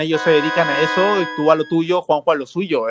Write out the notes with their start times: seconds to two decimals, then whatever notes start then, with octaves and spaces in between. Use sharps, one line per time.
0.14 D#4 B4 C5 D#5 F#5 G#6